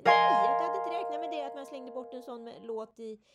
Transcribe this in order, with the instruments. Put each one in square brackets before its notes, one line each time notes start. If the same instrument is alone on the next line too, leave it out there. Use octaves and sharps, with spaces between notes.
[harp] A#4 D#5 F5 G#5 A#5 C6